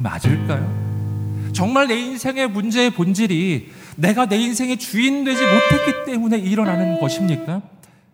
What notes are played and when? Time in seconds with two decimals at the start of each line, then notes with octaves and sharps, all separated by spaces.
0.24 G#2 B2 D#3
5.34 C5 D5
6.66 E4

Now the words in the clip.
맞을까요? 정말 내 인생의 문제의 본질이 내가 내 인생의 주인 되지 못했기 때문에 일어나는 것입니까?